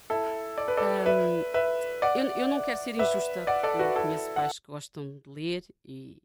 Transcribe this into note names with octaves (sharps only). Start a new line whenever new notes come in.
E4 A4
D5
B4
A4 D5
B4 E5
B4 E5
D5 F#5
B4 E5
D5 F#5
A4 D5
F#4 B4
E4 A4
F#5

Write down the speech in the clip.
Um, eu, eu, não quero ser injusta, porque eu conheço pais que gostam de ler e,